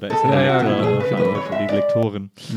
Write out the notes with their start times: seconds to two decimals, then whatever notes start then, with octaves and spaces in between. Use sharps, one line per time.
0.10 G#3 A4
0.32 D3 G#4
0.49 F#4
0.55 F#3
0.60 F#4
0.66 E4
0.77 A3
0.84 G#4
1.00 C#3 B4
1.17 B4
1.24 E3
1.35 C#5
1.45 G#3
1.52 E5
1.68 G#3 D5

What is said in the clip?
Da ist ja Ja, der ja, Lektor genau, äh, verantwortlich oder die Lektorin,